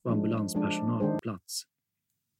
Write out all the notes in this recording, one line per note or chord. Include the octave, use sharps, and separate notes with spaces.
F3 G#3 D4
F3 G#3 D4
D#3 G#3 D4 G#4 C5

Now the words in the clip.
var ambulanspersonal på plats.